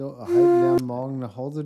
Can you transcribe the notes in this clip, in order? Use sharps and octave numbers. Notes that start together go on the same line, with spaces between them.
F4